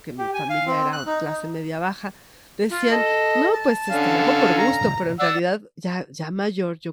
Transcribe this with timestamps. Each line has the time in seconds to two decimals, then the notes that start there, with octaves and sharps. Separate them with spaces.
0.18 G4
0.34 G#5
0.50 F5
0.66 C4
0.93 F#6
1.06 D#4
1.25 D#4
2.70 F4
2.90 A4 D#5
3.52 A5
3.90 D3 C#4 F5
4.57 A#5
5.19 D5 F#5 E6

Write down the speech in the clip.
Que mi familia era clase media baja, decían, no, pues este, lo hago por gusto, pero en realidad ya, ya mayor yo